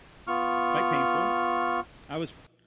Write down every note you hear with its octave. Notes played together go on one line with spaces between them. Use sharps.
B3 F4 C#6 F6